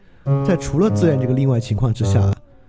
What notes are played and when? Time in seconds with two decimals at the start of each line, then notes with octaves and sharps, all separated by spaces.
0.27 C#3
0.85 G#2
2.02 G2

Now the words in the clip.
在除了自恋这个例外情况之下。